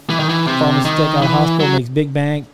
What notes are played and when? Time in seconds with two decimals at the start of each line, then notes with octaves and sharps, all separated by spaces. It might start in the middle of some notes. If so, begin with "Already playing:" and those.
0.10 E3
0.20 D#3
0.29 E3
0.47 C3
0.85 D#3
1.22 E3
1.60 F#3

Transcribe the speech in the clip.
Pharmacy tech out of hospital makes big bank.